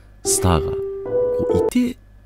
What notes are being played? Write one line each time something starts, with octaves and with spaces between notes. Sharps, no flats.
G4
B4
A4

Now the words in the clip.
スターがこういて、